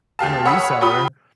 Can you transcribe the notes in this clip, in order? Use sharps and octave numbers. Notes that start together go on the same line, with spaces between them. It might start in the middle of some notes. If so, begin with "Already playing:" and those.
D2 G4 F5 A5
C#5 F#5 B5 D#6 E6 B6
F4 G4 G5 B5 D#6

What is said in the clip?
i'm a reseller.